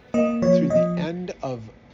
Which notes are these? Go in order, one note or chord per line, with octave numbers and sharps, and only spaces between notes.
A#3 D#5
F3 C#5
F3 D#5